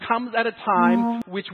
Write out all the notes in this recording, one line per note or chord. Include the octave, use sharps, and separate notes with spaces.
A#3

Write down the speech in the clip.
comes at a time which